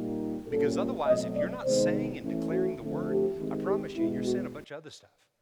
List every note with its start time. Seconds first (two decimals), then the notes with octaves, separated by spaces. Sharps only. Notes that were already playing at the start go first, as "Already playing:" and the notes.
Already playing: A#2 G3 A#3 D#4
0.48 A#2 G3 A#3 C#4 A4
1.06 B2 F#3 A3 C4 D#5
1.35 D5
1.64 C3 D#3 G#3 B3 D#4 C5
2.22 E3 A3 C#4
2.51 F#4
2.80 D3 F3 A3 C4
3.09 G4
3.38 D#3 G#3 C4
3.67 G4
3.96 B2 G#3 B3 E4
4.26 F#4